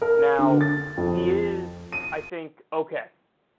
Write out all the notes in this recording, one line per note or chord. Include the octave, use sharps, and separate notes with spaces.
A#4
D3
A6
F2
D#7